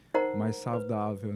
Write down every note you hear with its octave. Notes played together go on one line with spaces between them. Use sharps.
D#4 A#4 C5 F#5 A#5
B4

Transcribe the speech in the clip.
mais saudável,